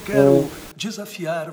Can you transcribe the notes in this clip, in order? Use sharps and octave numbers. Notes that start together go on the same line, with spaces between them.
C#3